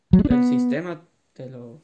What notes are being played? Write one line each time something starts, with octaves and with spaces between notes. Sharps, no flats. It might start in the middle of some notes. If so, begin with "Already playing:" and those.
F#3
G#3
D4
B3